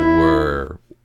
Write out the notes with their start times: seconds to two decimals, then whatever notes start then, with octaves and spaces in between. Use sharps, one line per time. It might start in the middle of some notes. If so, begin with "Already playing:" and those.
Already playing: E4